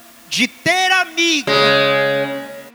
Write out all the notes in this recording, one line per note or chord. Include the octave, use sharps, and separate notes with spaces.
C#3 G#3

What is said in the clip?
de ter amigo,